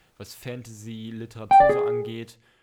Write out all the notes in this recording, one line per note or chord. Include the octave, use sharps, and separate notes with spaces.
G5
D5
G#4